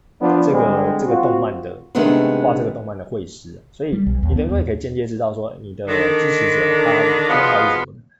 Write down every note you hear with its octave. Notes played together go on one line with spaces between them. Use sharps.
F3 B3 D4
D3 G3 G#3 C4
C4 F4 F#4
C3 D#3 G#3 A3 B3 D4
G3
B1
D#2
B3
E2
D3 D#3 D4
B2 F3 G#3 B3 F4